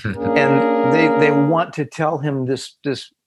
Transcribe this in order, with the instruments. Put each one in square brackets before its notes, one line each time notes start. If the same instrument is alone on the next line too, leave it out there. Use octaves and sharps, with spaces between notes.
[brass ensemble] A#3 C#4 D4 G#4 A#4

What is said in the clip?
and they they want to tell him this this